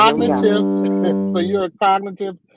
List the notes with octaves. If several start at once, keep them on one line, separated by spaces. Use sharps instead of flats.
G2